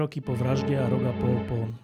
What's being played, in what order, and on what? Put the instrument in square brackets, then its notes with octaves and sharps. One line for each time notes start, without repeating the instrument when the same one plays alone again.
[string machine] F#2 G#3 A4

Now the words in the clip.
roky po vražde a rok a pol po